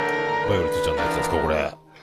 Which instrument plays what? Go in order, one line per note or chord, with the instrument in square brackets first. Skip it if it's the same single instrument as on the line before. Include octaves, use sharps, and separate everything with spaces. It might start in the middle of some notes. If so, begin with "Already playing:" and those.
Already playing: [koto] D3 F#3 A3 D4 G4 [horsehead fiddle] A#4
[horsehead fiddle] B4
[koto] E3 G3 B3 D4 F4 [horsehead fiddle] A#4